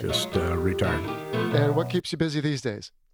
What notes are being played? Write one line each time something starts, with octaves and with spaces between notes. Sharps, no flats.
F#3 G#3 F4
F2 G3 G4
D3 E4
D#3 G4
F3 A3 B3
F#2 B2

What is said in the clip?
Just uh, retired. And what keeps you busy these days?